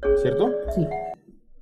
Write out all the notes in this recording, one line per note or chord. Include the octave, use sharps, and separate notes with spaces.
C#4 G#4 C#5
C#5
D5
E5
F#5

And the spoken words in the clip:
¿Cierto? Sí.